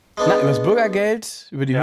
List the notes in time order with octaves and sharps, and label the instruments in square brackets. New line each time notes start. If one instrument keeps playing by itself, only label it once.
[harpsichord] G#3 B3 D4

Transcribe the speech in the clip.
na, über das Bürgergeld, über die ja.